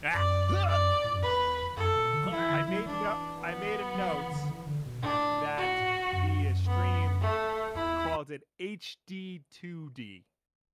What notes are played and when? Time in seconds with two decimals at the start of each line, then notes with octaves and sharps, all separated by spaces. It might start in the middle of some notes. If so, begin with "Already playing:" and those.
0.14 F#2 D5
0.68 D5
1.04 A2
1.14 F#2
1.23 E2 B4
1.77 F#2 A4
1.96 B2
2.13 D3
2.24 F#3
2.31 E3 E4
2.49 D3
2.68 F#3
2.86 E3 D4
3.41 B3
3.95 F#3
4.13 E3
4.31 D3
4.42 D3
4.49 E3
4.67 D3
4.86 B2
5.03 A2 D4
5.58 F#4
6.13 F#2
6.67 B3
7.21 A3
7.75 E2 E4